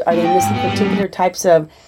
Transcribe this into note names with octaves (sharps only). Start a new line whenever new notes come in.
A3 E4
G5
G#2
B3
G3
F#3 C#4